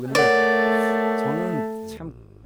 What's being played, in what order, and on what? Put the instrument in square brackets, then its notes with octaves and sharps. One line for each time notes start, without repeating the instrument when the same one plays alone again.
[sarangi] A3 [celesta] A#4 C#5 F#5 [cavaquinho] D5